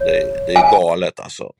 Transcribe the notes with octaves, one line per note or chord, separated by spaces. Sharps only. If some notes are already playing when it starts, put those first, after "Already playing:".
Already playing: C#5
G#5